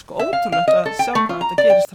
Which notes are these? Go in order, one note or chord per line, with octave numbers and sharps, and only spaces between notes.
E5
F5
F5
D#5
A4
G5
A3
F4
A#5
D5
G5